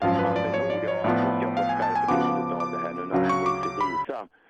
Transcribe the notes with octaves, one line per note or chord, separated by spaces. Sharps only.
G#1 F#2 F3 F5
B4
D5
C#5
D5
C#5
A2 F3 B3 D5
F5
G#5
A5
G#5
C#3 F3 B3 F#4 D6
D6
D2 C#3 F#3
C#6
D6
D6
B5